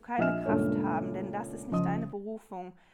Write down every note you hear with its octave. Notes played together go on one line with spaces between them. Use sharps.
A#1 D#5 E5 G#5 F6 E7
C#2 G2 A#2 A3 C#5
C#3 F3 D#5 D#6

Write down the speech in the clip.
keine Kraft haben, denn das ist nicht deine Berufung.